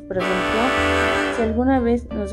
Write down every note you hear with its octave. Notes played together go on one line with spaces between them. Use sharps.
G2 E3 A3 B3 D4 G4